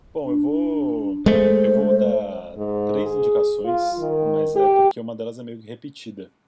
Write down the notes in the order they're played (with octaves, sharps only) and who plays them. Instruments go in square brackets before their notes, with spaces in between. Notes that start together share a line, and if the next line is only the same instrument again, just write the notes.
[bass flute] D4
[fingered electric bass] G#3 A3 [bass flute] C5
[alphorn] G#2
G#4
F4
D#3
G4